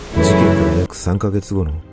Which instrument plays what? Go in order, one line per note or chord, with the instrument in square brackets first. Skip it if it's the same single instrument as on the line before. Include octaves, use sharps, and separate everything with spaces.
[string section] F#2 C#3 E3 A3 E4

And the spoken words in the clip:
事件から約3ヶ月後の